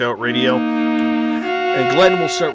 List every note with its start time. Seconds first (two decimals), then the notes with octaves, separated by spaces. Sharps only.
0.22 A#3 D#4
1.45 F#4 F5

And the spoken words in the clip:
Out Radio. And Glenn, we'll start